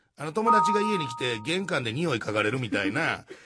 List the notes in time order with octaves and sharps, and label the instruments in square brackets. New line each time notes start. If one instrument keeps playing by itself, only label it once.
[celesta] A#5 D#6